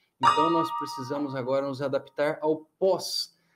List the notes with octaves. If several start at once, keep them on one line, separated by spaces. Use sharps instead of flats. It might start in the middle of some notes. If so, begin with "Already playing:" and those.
A#5 D6 D#6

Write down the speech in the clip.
Então, nós precisamos agora nos adaptar ao pós